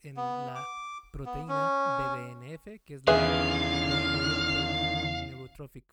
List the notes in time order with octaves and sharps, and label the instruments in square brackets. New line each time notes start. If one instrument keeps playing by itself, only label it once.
[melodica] B3
D6
B3
C#4
[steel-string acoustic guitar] E2 C#4 [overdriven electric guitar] D3 D#3 [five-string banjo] G#4 B4 E5 [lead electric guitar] F5